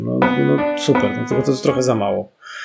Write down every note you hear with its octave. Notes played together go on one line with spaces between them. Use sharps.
B3
D4
B3
G#3
C#4